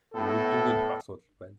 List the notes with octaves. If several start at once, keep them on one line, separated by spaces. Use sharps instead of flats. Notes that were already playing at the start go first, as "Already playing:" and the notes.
A2 B3 A4